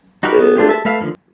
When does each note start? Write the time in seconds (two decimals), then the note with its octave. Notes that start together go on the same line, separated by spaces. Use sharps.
0.23 D#4 F#4 G4 A#4 B4
0.39 B3
0.57 A3 D4 F4 G4
0.69 E5 A5
0.85 A3 B4 E5 F5
1.01 D3 D#3 F3 A#3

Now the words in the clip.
äh,